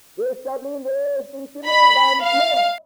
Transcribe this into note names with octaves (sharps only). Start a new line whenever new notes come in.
B5
F5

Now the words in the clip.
Det skal bli løst ikke med vannflom,